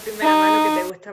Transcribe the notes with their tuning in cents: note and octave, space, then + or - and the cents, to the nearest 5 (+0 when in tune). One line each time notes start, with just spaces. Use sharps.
D#4 -10